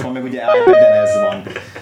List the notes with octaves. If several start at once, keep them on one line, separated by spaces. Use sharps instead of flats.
D#5
B4
A#4
F#4
D#5